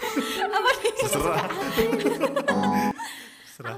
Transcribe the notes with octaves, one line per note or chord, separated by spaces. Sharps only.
A4
G#3
E3 C#4 E4
G2 D3 G3 G#3 B3